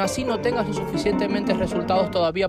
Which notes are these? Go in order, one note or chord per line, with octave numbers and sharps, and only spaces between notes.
G2 C5 D5
A4 B4
D3
G#4 A#4
F#3 G4 A4
D4 E4
D#4
F#3 C4 D4
A#3 C4
C4
F#3 A3 B3
G#3 A#3
G2
G#3